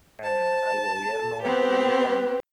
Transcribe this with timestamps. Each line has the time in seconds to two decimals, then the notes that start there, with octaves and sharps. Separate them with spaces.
0.23 C5 A5
1.11 A4
1.41 B3 C4 G4 B4
2.09 B4